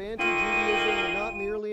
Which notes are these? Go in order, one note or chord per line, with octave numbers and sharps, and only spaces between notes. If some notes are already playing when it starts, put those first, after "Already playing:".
D#3 A3 A#3 F4 G5 D#7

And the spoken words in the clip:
anti Judaism and not merely